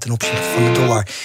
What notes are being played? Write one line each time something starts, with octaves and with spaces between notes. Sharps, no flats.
A4 D#5
F4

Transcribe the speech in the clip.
ten opzichte van de dollar.